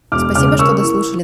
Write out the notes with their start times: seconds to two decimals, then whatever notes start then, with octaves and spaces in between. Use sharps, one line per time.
0.12 E1 D6 F6
0.35 C#3 D6 F6
0.58 A#3 C#6 E6
0.82 E3